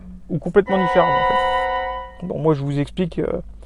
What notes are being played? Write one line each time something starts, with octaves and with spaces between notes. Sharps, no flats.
C4 B4 F#5 A#5 B5